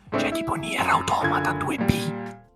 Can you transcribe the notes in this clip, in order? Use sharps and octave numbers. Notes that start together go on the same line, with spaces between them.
A2 G#3 A3 C4 D4
E4
F#2
F#1 D3 F4 G#6
A#2 G3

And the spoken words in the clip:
C'è tipo Nier Automata 2P.